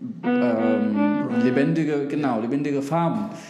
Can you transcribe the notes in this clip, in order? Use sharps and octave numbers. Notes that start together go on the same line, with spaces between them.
B3
B3
D4
B3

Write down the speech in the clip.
ähm, lebendige, genau, lebendige Farben.